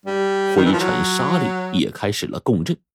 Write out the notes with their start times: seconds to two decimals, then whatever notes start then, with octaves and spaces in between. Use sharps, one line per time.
0.06 G3
0.56 D#3
0.65 E3
0.72 F3
0.80 F#3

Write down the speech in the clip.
灰尘沙粒也开始了共振，